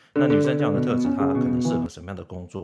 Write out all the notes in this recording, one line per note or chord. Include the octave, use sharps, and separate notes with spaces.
D3
D3
D3
D3
B2
B2
C#4
C#3
B2
B2
E3